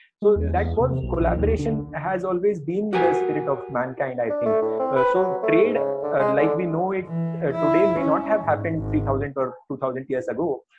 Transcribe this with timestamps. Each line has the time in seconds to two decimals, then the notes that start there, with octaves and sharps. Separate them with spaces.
0.22 G#3
0.36 E2
0.80 C3
1.03 B1
1.20 A#1
1.35 D#2
1.59 D3
2.93 F#4 G4 A#4 B4 G#5
4.30 D4
4.46 A3
4.62 A2
4.79 C4
4.96 B4
5.15 F#3
5.43 A3
5.63 G#2
5.75 C#3
6.03 D3
6.19 G#3
6.39 D3
7.06 E3
7.51 E4
8.00 C#4
8.42 G#2
8.78 G#1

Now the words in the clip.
So yes. that was collaboration has always been the spirit of mankind, I think. Uh, so trade, uh, like we know it today, may not have happened 3000 or 2000 years ago,